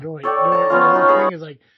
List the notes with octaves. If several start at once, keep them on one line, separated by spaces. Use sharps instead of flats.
A4 C#5 D5 G5
A5 A#5
B3 C#4 F4
C#4 D#4
G#4 A#5 B5